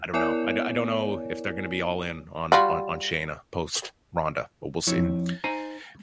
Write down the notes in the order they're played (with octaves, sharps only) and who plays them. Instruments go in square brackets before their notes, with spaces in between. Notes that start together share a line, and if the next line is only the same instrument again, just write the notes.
[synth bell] B3 E4 A#4 C#5 D5 G#5
[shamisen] G3 F4 F#4
[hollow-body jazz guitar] F2 E4 C#5
D#4 C5 G#5 A#5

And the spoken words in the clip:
I don't know. I, I don't know if they're going to be all in on on on Shayna post Ronda, but we'll see. Mm-hmm.